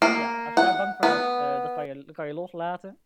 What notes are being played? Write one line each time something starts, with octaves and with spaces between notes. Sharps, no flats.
A#3
F#5
B3